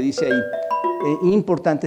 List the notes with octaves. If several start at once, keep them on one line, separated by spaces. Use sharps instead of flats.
B4
D5
E5
B5
F4
G4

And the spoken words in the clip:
dice ahí. Eh, importante